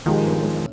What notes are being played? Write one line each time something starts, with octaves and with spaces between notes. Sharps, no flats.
D#3 F3 G#3 D#4 G4